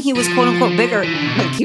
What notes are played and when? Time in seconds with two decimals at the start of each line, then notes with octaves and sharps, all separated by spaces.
0.16 F3
1.03 E3
1.15 D3
1.26 B2
1.36 C3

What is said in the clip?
he was quote unquote bigger, like he